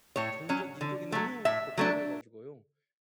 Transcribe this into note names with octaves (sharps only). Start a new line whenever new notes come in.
A2 C#5
F#3 C#4
D3
F#3 A3
A2 E5
F#3 A3 D4